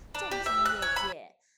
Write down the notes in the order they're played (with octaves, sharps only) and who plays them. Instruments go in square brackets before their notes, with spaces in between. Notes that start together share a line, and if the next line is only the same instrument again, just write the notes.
[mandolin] D4
G4
E5
F#6
C#5
B5